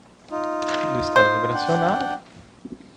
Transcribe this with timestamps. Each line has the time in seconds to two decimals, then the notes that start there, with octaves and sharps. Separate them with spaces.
0.31 D#4 F4
1.16 C5
1.54 D4 F#5 G5